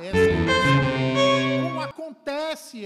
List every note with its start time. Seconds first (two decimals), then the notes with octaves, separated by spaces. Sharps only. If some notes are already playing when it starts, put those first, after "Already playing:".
0.13 F#2 A4
0.30 E2
0.47 C5
0.65 C#3
0.82 C3
1.16 C#5